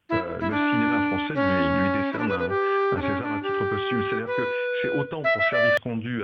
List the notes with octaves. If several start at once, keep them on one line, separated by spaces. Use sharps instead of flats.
E4
E4
D4
C#4
E4
D4
B4
B4
G4
D4
C#4
D4
G4
B4
E5
E5
D5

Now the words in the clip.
Euh, le cinéma français lui, lui décerne un, un César à titre posthume. C'est-à-dire que c'est autant pour service rendu